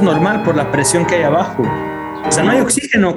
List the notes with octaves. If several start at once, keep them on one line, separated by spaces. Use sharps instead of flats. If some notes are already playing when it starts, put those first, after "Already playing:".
Already playing: C3 F3 A#3 D4 G5
G#5
C2 A#2 G3
A#5
G#2 F3 C4 A#5
D#2 D#3 G3 A#5
D#2 D3 G3 A#3 D#4 G5
G5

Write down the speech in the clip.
normal por la presión que hay abajo. O sea, no, hay oxígeno.